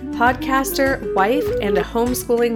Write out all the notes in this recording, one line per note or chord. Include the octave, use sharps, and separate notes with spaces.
C4
D4
D#4
G4
F4
G#4
B4
G#4
B4
G#4